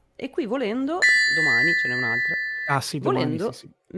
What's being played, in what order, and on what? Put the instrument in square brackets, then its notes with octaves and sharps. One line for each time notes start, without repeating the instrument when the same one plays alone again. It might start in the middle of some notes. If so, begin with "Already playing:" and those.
[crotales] A6 B6